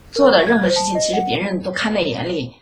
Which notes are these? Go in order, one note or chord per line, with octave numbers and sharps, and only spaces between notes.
A#4
C#6
G#6
C5
A5
D#5
F#5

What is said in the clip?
做的任何事情，其实别人都看在眼里。